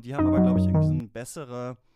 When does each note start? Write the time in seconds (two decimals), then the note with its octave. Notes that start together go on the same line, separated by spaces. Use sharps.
0.19 F#2 D#4 D#5
0.37 F#3
0.56 F#2
0.74 D#3